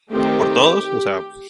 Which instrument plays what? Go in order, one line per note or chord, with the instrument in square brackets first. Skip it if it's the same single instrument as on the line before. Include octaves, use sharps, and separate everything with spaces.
[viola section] D#3 A3 C4 G4